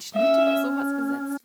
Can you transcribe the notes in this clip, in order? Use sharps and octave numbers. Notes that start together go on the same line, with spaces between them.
C#4 E5